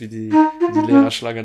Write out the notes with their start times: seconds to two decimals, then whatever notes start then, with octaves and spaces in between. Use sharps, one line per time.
0.31 D#4
0.60 F4
0.74 D#4
0.89 C#4